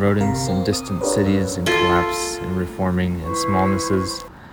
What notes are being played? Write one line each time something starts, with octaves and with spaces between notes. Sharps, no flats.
G1 C3 A#4 F5
C4
D#6
D4 F4 G4 A#4 B4 C#5
F#2 B4
F4 A4
E4 B4 C5 C#6